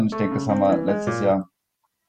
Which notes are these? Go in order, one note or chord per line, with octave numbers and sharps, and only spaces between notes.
A3
C#3
C4
E3
G#3
A#2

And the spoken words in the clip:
Und ich denke, das haben wir letztes Jahr